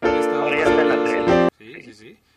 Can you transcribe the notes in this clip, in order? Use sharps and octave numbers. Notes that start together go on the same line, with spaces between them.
A#3 D4 F4 A4 D5
A#3 D4 F4 A4 D5
F3 C4 G4 D5